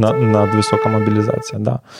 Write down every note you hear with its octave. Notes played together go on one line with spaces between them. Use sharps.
A4